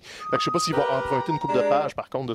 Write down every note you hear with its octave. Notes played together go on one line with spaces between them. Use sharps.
D#6
G4 A#4 B4 A#5
G#3 D4 G4